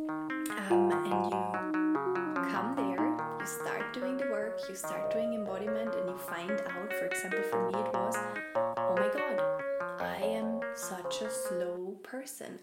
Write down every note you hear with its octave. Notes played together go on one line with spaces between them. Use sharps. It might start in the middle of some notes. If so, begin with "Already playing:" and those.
Already playing: D#4
D#3
C4
G#3
G#2 F4
D#3
G#2
G#2
F#3 D#4
F#3
C#3 G#4
F#4
F#3 F4
D#4
F3 C#4
A#2
A#2 C#4
A#2 D#4
D#3 A#4
A#3
D#3
A#3
F#3 C#5
C#4
F#3
C#4
D#3 D#5
C2
C2
C2
A#3 C#5
F3
C#3
F3
C#4 C#5
C#4
F#4
F#4
D#4 A#4
A#2 A#4
A#2 C5
A#2
G#3
D#4
A#2 C#5
A#2 C#5
G#3 C5
F#4 C#5
D#3
C#4
F3
F2
F2 C#5
F2
A#3
F3
C#3 C5
A#3
G#3